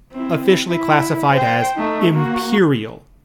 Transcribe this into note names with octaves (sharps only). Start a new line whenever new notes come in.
C4 E4
E4
C5 G5
A3 D#4
A#3 F#4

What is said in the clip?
officially classified as imperial